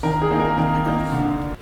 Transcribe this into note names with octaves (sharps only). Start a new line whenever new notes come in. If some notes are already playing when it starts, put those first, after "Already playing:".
D#3 A#4
G#4
A#3 D#4
A#4
D#3 A#4
A#3 D#4
D3